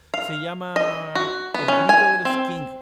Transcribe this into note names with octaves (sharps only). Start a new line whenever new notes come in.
F5
D#5
F#4
B3
C#4
G#5
C4